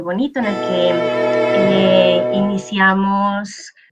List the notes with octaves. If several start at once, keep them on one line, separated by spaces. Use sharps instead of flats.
B2 E4 A4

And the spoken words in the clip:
bonito en el que iniciamos